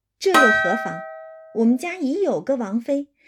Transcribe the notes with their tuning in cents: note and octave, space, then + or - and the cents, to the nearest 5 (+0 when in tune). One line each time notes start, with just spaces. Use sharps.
E5 -45 G5 -15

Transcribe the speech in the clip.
这又何妨？我们家已有个王妃，